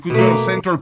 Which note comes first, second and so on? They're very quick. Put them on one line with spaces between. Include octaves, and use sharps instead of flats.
B2 A3 A#3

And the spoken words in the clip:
could go to Central